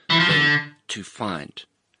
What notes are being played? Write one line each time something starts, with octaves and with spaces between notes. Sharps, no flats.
E3
F3
D3